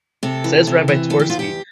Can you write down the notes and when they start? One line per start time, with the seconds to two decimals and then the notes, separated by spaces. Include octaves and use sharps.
0.23 C3 A4
0.44 E3
0.67 C3
0.88 E3
1.10 E2 A4
1.20 G4
1.30 E2 F4
1.39 G4